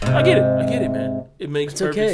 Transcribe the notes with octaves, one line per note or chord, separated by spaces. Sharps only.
G#2 C3